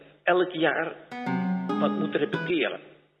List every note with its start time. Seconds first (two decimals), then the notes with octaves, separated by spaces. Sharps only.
1.11 B3
1.26 C3 F#3
1.69 G#3 D4 G#4
2.33 E3 E4 B4